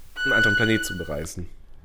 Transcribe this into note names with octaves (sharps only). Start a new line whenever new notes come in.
F#6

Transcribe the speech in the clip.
einen anderen Planet zu bereisen.